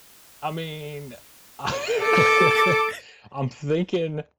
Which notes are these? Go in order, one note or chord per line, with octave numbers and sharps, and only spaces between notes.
A4 D6